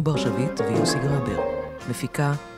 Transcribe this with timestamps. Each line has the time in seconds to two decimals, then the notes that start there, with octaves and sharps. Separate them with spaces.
0.14 G3 C4 C#4 F#4
0.58 G#4 A#4 D5 F#5
0.74 D3 E3 F3 B3 D4 F4
0.88 C#6 G#6
1.06 B3 G#4
1.37 A#4 C5 C#5 G5 A#5